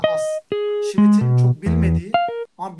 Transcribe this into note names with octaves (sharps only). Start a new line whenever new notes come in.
D#5
G#4
G#3
B2
E2
F5
A#4